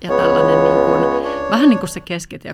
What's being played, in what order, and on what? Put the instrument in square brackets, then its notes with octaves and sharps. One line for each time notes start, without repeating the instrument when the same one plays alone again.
[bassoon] C#2 [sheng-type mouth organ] B3 C#5
[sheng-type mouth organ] D4 C#5